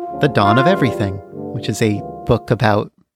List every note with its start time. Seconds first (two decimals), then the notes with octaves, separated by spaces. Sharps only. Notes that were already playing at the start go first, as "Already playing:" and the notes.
Already playing: F4
0.10 D2 C#3 F3
0.40 F4
0.70 C#2 C#3 E3 G3
1.30 G2 D3 A3
1.59 F4
1.89 D2 C#3 E3 G3 A#3